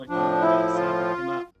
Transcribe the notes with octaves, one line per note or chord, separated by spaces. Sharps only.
A2 F3 D4
E4
F4